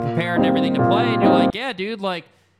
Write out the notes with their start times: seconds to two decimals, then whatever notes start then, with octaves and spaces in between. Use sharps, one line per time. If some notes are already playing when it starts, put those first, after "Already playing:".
Already playing: A#2
0.36 G3 C4 D#4
0.79 A#2
1.21 G3 C4 D#4